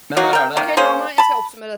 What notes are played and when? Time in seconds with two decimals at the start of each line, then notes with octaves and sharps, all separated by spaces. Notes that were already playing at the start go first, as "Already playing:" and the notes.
0.17 F#3 A#3 D#4 F#4
0.33 A#4 G5
0.57 D#3 A#3
0.77 A#3 C#4 G#4 C5
1.18 A5 B5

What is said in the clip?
Men når er det Ok, la meg, Jeg skal oppsummere